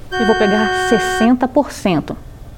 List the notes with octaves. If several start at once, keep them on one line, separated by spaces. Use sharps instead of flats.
F#4 G6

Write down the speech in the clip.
e vou pegar 60%.